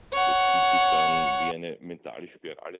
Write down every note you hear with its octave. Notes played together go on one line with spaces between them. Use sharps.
C#5 F#5